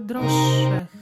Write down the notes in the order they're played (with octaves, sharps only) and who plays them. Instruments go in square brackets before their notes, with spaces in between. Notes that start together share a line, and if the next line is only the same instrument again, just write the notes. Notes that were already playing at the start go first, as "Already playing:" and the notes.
[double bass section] C3 [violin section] C4 D#4 A#4